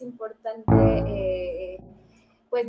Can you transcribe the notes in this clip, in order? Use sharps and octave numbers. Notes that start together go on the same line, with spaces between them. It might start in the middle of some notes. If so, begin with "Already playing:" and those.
A1 A2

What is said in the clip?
importante eh, pues